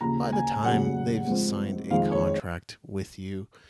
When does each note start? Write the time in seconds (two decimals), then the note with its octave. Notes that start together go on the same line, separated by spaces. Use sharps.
0.01 D#2 C#3 F3 A#5
0.32 G#5
0.64 F1 D#2 C#3 F#3 F#5
1.27 G#2 F3 C4
1.91 F2 D#3 G#3 F5
2.12 C#5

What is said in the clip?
by the time they've signed a contract with you,